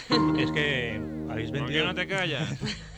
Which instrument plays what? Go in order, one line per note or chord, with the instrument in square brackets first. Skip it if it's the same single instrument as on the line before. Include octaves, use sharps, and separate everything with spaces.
[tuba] D#2 [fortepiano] D#3 C6